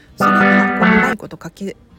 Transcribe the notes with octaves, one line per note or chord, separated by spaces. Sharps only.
G3 B3
G3 B3
F#3 A3